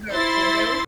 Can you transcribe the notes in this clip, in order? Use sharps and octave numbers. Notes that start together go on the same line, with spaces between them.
E4 C5 C6 A6